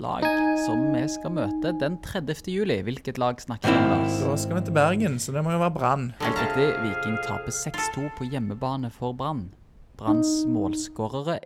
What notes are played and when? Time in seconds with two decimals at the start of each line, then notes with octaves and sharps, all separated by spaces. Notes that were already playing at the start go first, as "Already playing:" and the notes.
0.22 D#4 G#5
3.64 G#2 D#3 A#3 C4 E4
6.20 D3 G#3 C#4
6.36 F2 C3 G#4 F5 A5 A#5
7.74 F4 A4
10.07 D#4